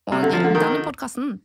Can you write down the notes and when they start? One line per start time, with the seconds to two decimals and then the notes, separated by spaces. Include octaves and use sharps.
0.12 C3
0.23 D3
0.33 F3
0.44 D3
0.55 D#3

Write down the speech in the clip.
Og denne podkasten